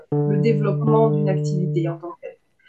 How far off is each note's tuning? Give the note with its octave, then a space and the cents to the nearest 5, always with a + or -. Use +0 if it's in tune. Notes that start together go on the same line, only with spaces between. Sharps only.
D3 -5
D3 +25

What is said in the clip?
le développement d'une activité en tant que telle.